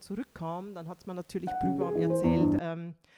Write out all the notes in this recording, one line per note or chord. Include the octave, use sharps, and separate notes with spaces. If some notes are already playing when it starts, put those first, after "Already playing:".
F#5
C#3
G#4
E3
C5
E2
G2